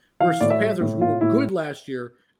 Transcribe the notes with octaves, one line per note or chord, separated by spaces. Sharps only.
E3 F5
A2 D5
E5
G3
A2
A2 F4
A2 E4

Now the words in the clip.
versus the Panthers, who were good last year,